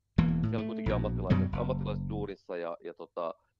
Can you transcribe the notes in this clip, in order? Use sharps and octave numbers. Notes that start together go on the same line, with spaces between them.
E1 E3 A#3
A2
A3
A#1 B2
F#2 B2 F#3 G3
F#1